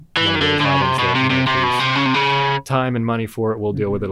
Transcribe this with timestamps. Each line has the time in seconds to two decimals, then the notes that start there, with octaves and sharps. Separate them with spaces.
0.17 E3
0.36 D#3
0.42 D3
0.61 D3
0.65 C#3
0.82 C3
0.99 B2
1.15 C3
1.30 C3
1.47 C3
1.63 B2
1.79 C3
1.95 C#3
2.05 C3
2.14 C#3